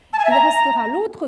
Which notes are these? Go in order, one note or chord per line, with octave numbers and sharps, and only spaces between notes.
A5
G#5
E5
A#5